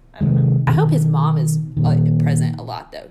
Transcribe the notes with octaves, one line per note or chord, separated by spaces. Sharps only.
C3 D#3 G#3
B2 D#3
A#2 D#3